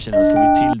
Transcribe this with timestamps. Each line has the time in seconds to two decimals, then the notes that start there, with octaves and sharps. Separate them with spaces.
0.13 D4 D#5
0.36 G5